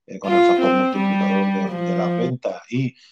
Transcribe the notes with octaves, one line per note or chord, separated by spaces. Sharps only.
F4
C4
G3
F3